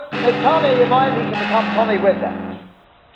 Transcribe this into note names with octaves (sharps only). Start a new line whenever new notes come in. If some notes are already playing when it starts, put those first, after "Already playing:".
G#2 B2 D3 G4 B4
F#2 G#3 G#5 A#5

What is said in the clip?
netame yimayim he can become tomei with them.